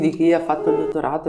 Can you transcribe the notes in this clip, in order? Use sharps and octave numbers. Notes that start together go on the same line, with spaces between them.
E4
G#4
A4
G#4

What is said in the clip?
di chi ha fatto il dottorato